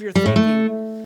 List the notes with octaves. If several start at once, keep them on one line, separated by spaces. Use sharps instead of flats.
G3
A2
A3